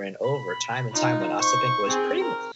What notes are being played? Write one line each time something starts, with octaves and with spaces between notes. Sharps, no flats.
B5
D#4 F4
C5 C#6
C4 G#4
A#4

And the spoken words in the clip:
and over, time and time. When Ostapenko was pretty, mu-